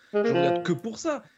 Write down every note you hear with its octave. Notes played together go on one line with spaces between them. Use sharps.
G#3
A#3
F3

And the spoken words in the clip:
Je regarde que pour ça.